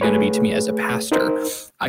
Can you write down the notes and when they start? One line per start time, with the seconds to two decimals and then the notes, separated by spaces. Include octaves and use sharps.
0.01 A3 G#4 B4 C#5
1.12 D#4 A#4 C5